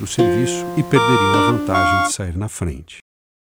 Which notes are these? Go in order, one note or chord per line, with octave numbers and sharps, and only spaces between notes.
F3
A#4 D6
D4
F5 C#6